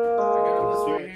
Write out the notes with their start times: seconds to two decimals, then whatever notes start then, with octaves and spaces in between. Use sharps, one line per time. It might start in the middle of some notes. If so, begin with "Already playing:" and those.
Already playing: A#3
0.18 G#3